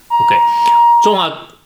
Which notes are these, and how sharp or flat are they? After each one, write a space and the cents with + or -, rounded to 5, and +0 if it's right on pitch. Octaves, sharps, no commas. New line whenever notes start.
A#5 +20